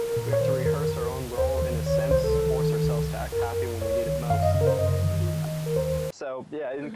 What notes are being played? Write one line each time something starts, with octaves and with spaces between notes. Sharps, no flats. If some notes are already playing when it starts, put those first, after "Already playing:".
Already playing: A#4
A#2
C#5
D#3 C5
F2 A#4
C#2
C#3
D#2 C5
D#3
C2 C#5
C#5
C2 C5
A4
D#3
D#3
C2
C2
F#2 A#4
F#2
C2 C#5
D#3
F#2 F5
D#5
C#3
A#4
C5
F#2 D#5
D#3
D#3
D#3
A#4
D#2 C5